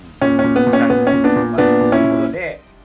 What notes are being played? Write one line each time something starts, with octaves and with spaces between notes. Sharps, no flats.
A#2 C#4
C#4
A#2
B3
A#2
C#4
A#2 B3
C#4
A#2
B3 D4
A#2
A#2 B3 D4
A#2
C#4 E4
A#2